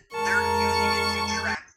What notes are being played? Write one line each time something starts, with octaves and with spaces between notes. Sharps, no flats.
F2 G#3 A#4 A5 C#6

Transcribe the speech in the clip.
they're using it to track